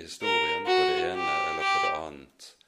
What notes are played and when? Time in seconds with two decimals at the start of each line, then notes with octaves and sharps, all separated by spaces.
0.23 A#4
0.66 F#4
1.14 G4
1.59 G4